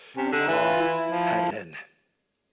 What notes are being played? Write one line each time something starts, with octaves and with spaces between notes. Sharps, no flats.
C3 C#4
D4
D3
D#4
E3
F4
E4
F3